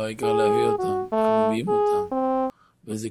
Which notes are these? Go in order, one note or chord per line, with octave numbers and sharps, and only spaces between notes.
G#4
F#4
A3
G#4
C4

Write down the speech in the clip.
העיקר להביא אותם, איך מביאים אותם, באיזה